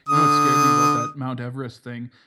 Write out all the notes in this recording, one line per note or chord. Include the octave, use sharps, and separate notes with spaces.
D3 D#6